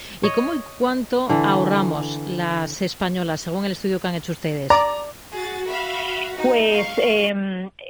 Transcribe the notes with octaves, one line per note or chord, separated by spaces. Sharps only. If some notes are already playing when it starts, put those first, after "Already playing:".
C#5 D#5
D3 E3
D5 A#5
F#4 G#4 A6
E5 F5 B5
D#4
F5 C#6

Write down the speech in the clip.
¿Y cómo y cuánto ahorramos las españolas, según el estudio que han hecho ustedes? Pues eh,